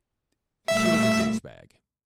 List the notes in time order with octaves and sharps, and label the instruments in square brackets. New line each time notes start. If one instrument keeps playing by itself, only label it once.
[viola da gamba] A#2 G3 A3 [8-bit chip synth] E5